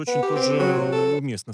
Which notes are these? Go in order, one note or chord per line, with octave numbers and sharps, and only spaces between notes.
B3
G4
C4
F#3
A#2
A4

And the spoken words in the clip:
очень тоже уместно.